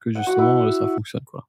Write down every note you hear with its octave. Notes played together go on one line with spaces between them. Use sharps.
F#5
F#4
E4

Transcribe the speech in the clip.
que justement euh, ça fonctionne.